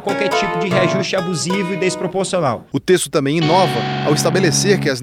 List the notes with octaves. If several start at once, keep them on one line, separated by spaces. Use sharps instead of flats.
C#4 A#4 B4 C#5
F4 A4 B4 D#5
A#2 C#3 A3
G#4
D#4 B4
C#2 F#4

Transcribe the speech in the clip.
qualquer tipo de reajuste abusivo e desproporcional. O texto também inova ao estabelecer que as